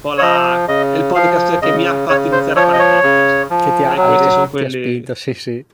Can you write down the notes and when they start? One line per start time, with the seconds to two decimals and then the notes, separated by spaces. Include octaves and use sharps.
0.17 C#5
0.21 F3 D#5
0.68 C#3 D#5
1.15 F3 F5
1.62 C#3 D#5
2.09 C#3 C#5
2.32 C5
2.55 F3 C#5
2.73 D#5
2.79 C#5
3.03 C#3
3.50 F3
3.97 F#3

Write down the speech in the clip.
po' la, è il podcast che mi ha fatto iniziare a fare podcast. Che ti ha, questi sono quelli, spinto, sì, sì.